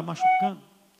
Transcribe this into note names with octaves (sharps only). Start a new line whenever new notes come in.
F#5